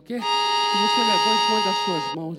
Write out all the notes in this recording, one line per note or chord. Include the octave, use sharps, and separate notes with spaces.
G#4 A#5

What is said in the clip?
quê? Que você levante uma das suas mãos,